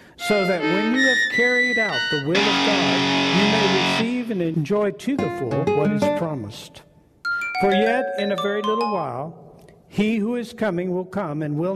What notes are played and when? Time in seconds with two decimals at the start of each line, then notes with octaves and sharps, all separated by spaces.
0.21 F5
0.61 D#4 A4
0.96 A6 A#6
1.33 B6
1.91 A#5 F#6
2.35 F#2 C#3
5.18 F4
5.51 C#3
5.67 G#4
5.85 G#3
6.02 D4
7.25 F6
7.41 D7
7.55 F#5
7.72 C#5
7.86 G6
8.18 D5
8.38 D6
8.64 C6
8.81 G#5